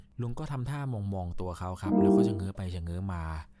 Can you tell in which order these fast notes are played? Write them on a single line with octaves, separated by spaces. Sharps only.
D#4 G3 A#3 E4 G4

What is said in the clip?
ลุงก็ทำท่ามองมองตัวเขาครับ แล้วก็ชะเง้อไปชะเง้อมา